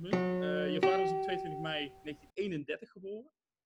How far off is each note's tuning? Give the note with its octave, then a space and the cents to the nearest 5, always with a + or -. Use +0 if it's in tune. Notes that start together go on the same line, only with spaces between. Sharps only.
F#3 -30
G4 -35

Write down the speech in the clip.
Munt. Eh, je vader is op 22 mei 1931 geboren.